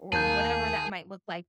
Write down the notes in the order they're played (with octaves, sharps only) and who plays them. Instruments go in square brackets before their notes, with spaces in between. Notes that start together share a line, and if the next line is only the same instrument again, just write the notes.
[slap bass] D#2 [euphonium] A#3 [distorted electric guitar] G#4 [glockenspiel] A5 G6